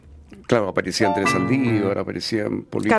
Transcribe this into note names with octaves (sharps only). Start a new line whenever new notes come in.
D5 F5 A5
A#2 C#3 D6 B6 E7
A2